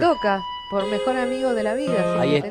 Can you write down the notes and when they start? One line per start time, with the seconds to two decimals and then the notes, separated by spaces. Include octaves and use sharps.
0.04 B5
0.81 G#4 C5
1.87 F3 D#5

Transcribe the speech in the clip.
toca, por mejor amigo de la vida. así Ahí que está.